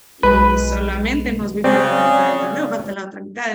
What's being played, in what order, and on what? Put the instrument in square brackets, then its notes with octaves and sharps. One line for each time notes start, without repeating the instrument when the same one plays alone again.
[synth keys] B1 G#3 [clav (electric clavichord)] B4
[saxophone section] C#3 [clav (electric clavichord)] C4 [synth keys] D5